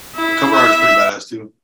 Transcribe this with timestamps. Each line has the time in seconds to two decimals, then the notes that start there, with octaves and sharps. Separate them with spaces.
0.16 E4
0.54 E5